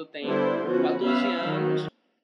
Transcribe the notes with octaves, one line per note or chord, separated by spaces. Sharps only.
D3 G3 B3 D4 E4 C5
F3 B3 C#4 F#4
B3 C#4 E5 F5 B5
D#3 F#3 F#4